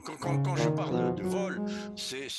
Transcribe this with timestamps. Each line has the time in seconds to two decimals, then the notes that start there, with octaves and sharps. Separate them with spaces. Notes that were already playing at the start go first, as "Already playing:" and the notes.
0.23 G#2 C#3
0.56 A#2 D#3
0.90 B2 F3
1.23 F#3
1.56 G#3